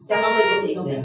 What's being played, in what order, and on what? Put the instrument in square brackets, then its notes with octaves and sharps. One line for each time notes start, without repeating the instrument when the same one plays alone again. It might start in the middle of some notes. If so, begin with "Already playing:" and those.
[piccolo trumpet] A#4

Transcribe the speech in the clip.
Trong công ty của chị công ty Yeah.